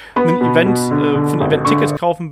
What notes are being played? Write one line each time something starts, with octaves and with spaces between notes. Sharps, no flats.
B3 B5
B2
B2
D3
D3
G#1
D3 C#6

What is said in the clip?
ein Event, äh, für ein Event Ticket kaufen,